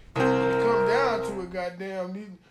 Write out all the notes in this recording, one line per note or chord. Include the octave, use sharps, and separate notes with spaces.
C2 C4 A#4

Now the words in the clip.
if when it come down to it, goddamn, these,